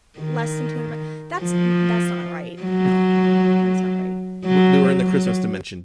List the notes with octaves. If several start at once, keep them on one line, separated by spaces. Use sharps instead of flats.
D#3
F3
F#3
F#3
F#3